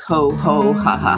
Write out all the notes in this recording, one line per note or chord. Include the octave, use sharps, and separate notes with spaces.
A#1
D2
G#3
G#3
E2
F#2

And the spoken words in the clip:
ho, ho, ha, ha,